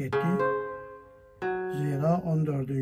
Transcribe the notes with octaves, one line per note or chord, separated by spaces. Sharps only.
C#3
C5
F#3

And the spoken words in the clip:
etti. Zira 14.